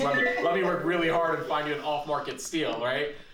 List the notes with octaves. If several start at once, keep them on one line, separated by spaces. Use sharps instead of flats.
A6
B4 B6
G4
D5
G4
B4